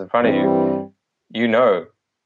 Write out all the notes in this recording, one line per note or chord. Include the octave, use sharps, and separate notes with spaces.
G2 E3 G3 C4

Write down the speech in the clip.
in front of you, you know